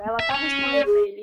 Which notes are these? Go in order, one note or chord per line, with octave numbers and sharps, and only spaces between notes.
E5
C#4 C#5
D5
G#4